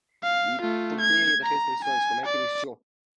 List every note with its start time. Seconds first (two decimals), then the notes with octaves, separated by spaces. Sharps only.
0.23 F5
0.61 A3 F4
1.00 G#6
1.44 A#5
1.84 G#5
2.26 D5